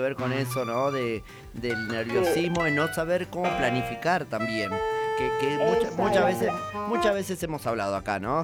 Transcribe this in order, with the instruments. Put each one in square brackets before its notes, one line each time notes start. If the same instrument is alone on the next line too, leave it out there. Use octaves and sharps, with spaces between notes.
[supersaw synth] B2
D6
[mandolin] F#5
F6
C#4
G5
E5
F#5
[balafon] F#3 F4 [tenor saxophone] A#3 [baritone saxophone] C4 [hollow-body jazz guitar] D5 F5
[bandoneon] E5
A4
A#2
D#5
G#3
F4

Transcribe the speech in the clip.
ver con eso, ¿no? De, del nerviosismo, y no saber cómo planificar también. Que, que mucha- muchas veces, muchas veces hemos hablado acá, ¿no?